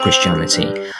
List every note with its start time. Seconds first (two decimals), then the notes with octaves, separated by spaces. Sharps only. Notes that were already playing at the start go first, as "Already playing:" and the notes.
Already playing: C4
0.20 G2
0.50 G2